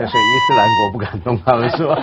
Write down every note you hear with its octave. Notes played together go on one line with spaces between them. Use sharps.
B5
A#5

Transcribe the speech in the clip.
那是伊斯兰国不敢动他们 是吧？